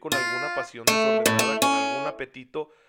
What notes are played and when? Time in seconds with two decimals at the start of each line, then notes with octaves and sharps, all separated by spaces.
0.12 F4
0.87 A3
1.26 A2
1.39 A3
1.62 C#4